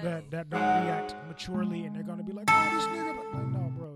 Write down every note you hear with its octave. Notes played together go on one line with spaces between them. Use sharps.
G#2 F#3 G#3 F#5
G#3
A4
A2 C3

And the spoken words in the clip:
that that don't react maturely, and they're gonna be like, "Oh, this nigga," but like, no, bro.